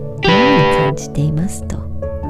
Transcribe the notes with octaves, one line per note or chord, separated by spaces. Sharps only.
G4 B4